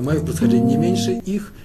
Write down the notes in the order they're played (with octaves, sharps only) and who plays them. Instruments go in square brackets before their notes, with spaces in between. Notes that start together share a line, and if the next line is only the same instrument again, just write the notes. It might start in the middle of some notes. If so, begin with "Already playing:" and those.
[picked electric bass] F2 D3 E3
[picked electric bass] A2 G3 C4 [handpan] A#3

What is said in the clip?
мое происхождение не меньше их,